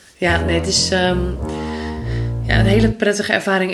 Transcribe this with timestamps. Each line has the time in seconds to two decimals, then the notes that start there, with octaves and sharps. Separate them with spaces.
0.23 E2
0.74 F1
1.08 C2
1.39 D#2
2.03 A#1
2.47 A1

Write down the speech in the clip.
ja, nee, het is um, ja, een hele prettige ervaring.